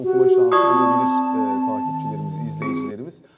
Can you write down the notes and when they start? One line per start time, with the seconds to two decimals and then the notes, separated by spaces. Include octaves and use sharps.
0.04 F#4 G4
0.52 F4 D5 A5 C#6 D#6
0.71 C4
1.83 D#3
2.62 C4 G#4